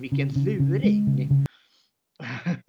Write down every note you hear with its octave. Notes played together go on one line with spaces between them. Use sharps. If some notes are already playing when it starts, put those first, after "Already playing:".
C#3
C#3
C#3
G#3
C#3
C#3